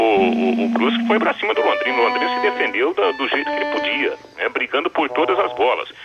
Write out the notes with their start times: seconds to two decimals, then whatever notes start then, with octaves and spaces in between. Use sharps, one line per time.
0.17 G#3 A#3
1.55 D5
1.86 B3
3.03 A5
3.46 D4
5.09 B2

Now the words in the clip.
o, o Brusque foi para cima do Londrina. O Londrina se defendeu do jeito que ele podia, né, brigando por todas as bolas.